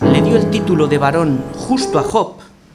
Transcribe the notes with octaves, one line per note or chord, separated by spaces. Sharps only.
A1 G2 E3 G#3 A4
G4
G#4